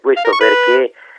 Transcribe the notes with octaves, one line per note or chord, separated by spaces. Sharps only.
F5
A#4
C#6
B4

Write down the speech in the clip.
Questo perché